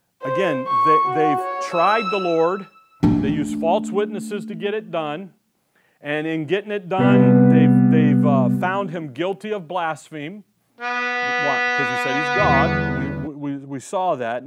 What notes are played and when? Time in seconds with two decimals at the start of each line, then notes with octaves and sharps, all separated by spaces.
0.22 C5
0.67 C#6
1.06 F#4
1.41 C#5
1.74 E6
3.03 A3 D4
6.98 C3 G3 B3 B4
10.81 B3
12.37 G1 E2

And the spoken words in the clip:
again, they, they've tried the Lord, they use false witnesses to get it done. And in getting it done, they've, they've uh, found him guilty of blasphemy. Why? Because he said he's God, and we, we, we saw that.